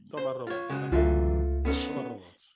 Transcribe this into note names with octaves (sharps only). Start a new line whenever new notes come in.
C5
F4 C#5
C#3 G#3 F#4
C#2 F#2 D3 E3 A3 F4
B3 C#4 D#4 A4